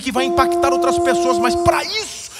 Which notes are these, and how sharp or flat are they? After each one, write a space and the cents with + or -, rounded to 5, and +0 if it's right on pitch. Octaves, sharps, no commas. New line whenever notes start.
F4 -15